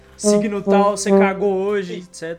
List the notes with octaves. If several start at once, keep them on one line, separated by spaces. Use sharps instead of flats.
G#3
G3
G3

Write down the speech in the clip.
signo tal, você cagou hoje, etc.